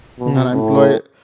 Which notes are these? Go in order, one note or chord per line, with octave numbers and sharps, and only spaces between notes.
B2
A2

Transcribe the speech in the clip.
है एम्प्लॉय